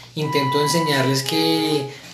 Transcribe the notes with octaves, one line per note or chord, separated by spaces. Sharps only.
B5
G#4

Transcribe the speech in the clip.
intento enseñarles que,